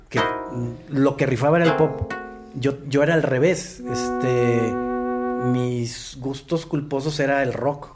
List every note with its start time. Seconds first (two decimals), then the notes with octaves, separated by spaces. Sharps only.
0.17 D#4 E4 F#4 A#4 C5 D#5
1.64 A3 A#3 C4 G#4 F5 F#5
2.10 F#4
3.79 B3 F#4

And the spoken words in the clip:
que mm, lo que rifaba era el pop. Yo, yo era al revés. Este. Mis gustos culposos era el rock.